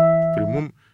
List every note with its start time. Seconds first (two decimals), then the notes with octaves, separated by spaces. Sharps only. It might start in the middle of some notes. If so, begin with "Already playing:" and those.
Already playing: E3 E5